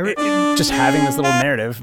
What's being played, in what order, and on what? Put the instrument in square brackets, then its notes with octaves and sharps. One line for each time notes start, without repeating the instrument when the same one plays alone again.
[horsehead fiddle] D4 [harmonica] D5
[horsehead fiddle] C#4 [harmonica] G#4
[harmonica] F4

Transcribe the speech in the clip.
re- it- just having this little narrative